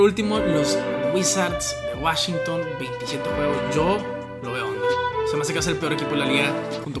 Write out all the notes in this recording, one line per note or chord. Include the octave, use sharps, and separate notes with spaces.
G3 B3 D4 C5
D5
C5
B4
G3 B3 D4
G4
B4
A4
G4
E3 A3 D4 E4